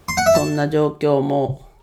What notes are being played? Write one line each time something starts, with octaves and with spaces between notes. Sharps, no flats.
C6
F#5
E5
A5